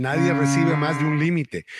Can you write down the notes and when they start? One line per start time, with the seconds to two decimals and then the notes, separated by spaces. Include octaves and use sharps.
0.13 C#3
0.70 D3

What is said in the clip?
Nadie recibe más de un límite.